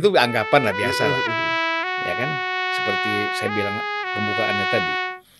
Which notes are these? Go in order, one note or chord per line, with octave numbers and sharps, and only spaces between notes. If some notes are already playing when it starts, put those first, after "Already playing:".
A4
B4
E4
F#4
G#4
F#4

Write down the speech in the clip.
itu anggapan lah biasa lah, Mm-mm. ya kan? Seperti saya bilang pembukaannya tadi.